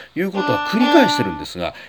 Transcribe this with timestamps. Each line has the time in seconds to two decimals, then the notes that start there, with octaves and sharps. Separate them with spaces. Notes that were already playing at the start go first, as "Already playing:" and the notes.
0.35 D4
0.80 D4